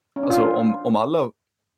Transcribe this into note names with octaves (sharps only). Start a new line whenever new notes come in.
C#4
D4
F4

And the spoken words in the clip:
Alltså om, om alla